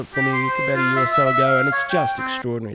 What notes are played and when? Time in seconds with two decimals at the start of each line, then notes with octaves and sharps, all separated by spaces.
0.14 G4
0.33 C6
0.48 C5
0.75 F4
0.96 E5
1.13 E5
1.26 E5
1.46 F5
1.72 C#5
1.90 G5
2.18 C4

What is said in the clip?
it for me about a year or so ago, and it's just extraordinary.